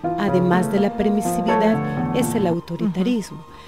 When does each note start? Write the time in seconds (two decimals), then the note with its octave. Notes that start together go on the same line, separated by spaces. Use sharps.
0.03 E3 F4
0.28 C#3
0.53 A3
0.77 A#3
1.00 A#3
1.25 F3
1.48 A3 A4 C#5
1.73 D3
1.97 E2
2.21 A#2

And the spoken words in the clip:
además de la permisividad, es el autoritarismo.